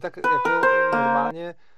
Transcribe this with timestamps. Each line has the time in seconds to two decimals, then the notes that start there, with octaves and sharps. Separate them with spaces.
0.24 B4
0.45 A#4
0.63 C5
0.92 A#3